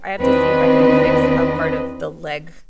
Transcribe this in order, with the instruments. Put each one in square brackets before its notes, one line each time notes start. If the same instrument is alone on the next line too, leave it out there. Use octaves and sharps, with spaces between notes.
[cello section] E2 D#3 C4 D4 B4 D#5